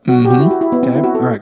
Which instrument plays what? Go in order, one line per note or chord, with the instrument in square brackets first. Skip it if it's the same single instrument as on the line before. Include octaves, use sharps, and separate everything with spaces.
[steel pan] F#4
G4
F#4
E4
F#4
E4
B3
C4
E4
F#4
A4